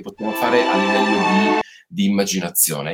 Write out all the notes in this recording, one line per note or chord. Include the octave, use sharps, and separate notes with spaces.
C4 E4 G4 A5
A3 D#4 F#4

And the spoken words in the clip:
possiamo fare a livello di, di immaginazione.